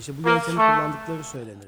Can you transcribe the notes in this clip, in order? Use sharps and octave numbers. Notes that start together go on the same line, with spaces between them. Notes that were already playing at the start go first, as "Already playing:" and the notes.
A#3
A3